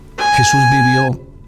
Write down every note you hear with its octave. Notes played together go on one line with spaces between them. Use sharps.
G#5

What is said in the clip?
Jesús vivió